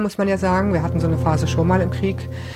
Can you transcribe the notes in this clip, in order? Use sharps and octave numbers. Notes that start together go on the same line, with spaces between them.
F2 B2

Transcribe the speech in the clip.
muss man ja sagen. Wir hatten so eine Phase schon mal im Krieg,